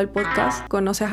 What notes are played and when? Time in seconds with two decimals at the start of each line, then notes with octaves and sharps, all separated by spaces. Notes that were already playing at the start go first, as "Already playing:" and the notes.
0.17 C#4
0.24 E3
0.31 C4
0.38 B2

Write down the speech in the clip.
el podcast conoces